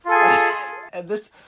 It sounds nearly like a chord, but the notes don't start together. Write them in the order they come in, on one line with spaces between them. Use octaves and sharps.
F4 A4 G#5 G#4